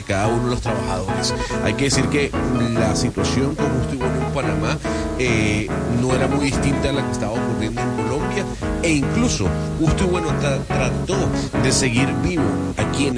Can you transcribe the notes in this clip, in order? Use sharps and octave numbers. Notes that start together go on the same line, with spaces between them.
B2 A3 G#5
B2 A3 G#5
A5
B2 A3 G#5
F#5
B4
B4
B2 A3 B4
E2 C#3 E3 A3
E2 C#3 E3 A3 C#5
D#5
E2 C#3 E3 A3
E2 C#3 E3 A3
D#2 D#3 A3 B4
D#2 D#3 A3 B4
G#4
D#2 D#3 A3 F#4
D#2 D#3 A3 E4
D#2 C#3 F#3 A3
D#2 C#3 F#3 A3
D#2 C#3 F#3 A3 F#4
F#4
G#4
A4
D#2 C#3 F#3 A3
E4
B2 G#3 B3
B2 G#3 B3
B2 G#3 B3 F#4
A4
B2 G#3 B3
D#2 D#3 G#3
D#2 D#3 G#3
D#2 D#3 G#3
D#2 D#3 G#3 D#5
B4
G#4
C#2 C#3 F#3 A3
C#2 C#3 F#3 A3 F#4
C#2 C#3 F#3 A3
C#4
C#2 C#3 F#3 A3 D#4
F#2 C#3 E3 B3
F#2 C#3 E3 B3
F#2 C#3 E3 B3 E4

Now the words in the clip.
a cada uno de los trabajadores. Hay que decir que la situación con Justo y Bueno en Panamá eh, no era muy distinta a la que estaba ocurriendo en Colombia e incluso Justo y Bueno tra- trató de seguir vivo aquí en